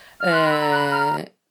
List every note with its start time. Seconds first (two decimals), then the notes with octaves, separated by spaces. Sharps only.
0.20 F6
0.31 C6 F#6
0.47 B5 E6
0.61 A#5
0.71 F#6
0.76 B5
0.91 A#5 F6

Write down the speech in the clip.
yy,